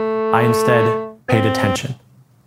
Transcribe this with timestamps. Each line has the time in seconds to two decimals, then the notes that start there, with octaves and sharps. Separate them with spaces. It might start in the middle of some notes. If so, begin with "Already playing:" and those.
Already playing: A3
1.29 C4